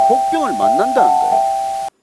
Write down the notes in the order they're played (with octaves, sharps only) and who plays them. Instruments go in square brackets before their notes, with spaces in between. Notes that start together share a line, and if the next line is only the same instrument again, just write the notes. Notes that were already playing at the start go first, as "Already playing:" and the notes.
Already playing: [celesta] E5 G5
E5 G5
F#5 A5
E5 G5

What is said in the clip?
복병을 만난다는 거예요.